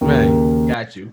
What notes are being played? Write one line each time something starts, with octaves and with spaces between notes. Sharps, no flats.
D#2 C#3 A#3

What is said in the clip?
Right. got you.